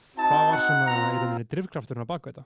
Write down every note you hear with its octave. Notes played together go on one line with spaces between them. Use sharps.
C4 D#4 F#4 A5
F#5
C4 F4 A#5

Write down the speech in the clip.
hvað var svona í rauninni drifkrafturinn á baku þetta?